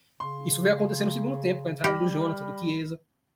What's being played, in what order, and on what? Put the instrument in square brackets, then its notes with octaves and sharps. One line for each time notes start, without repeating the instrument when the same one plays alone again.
[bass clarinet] C#3 [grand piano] C6
[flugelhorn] G3 [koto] G4 [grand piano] B5 F6 A#6